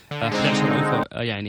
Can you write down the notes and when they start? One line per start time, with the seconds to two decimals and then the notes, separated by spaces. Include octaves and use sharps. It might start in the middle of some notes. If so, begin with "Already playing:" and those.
0.11 D3
0.31 G#3 C4 D#4